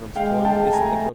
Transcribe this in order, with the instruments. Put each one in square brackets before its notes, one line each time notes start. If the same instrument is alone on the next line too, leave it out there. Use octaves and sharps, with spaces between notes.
[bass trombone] G#3 [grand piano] F5 G5
[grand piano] G5 A5
[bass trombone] A3 [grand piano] G#5 A#5